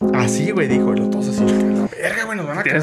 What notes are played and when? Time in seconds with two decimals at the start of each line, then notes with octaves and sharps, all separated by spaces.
0.01 G#3 C4 F#4
0.69 G#3 C4 F#4
1.38 G#3 C4 F#4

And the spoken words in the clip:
Así, güey, dijo, y los todos así, de la verga, güey, nos van a Tienes,